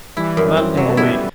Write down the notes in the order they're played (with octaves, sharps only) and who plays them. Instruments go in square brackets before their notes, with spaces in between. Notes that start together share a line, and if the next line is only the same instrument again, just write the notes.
[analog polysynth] E3 G3 [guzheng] E4
[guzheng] F#2
C4
F#3
[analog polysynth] A3
[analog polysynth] G3 B3 [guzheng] E4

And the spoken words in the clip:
Men Eh, oj.